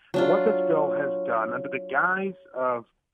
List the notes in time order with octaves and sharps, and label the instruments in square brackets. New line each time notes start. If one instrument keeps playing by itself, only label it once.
[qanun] F#3 D4 F4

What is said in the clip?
But what this bill has done, under the guise of